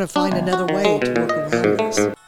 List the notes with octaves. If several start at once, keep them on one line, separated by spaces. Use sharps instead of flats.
D4
G1
F#4
D#3
G#3
B2
A#2
D#5
A#2
G#2
A3
G#2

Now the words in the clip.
to find another way to work around this.